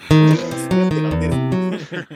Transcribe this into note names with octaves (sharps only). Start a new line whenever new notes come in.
D#3
E2
C3
F#3
D#3
E2
C3
F#3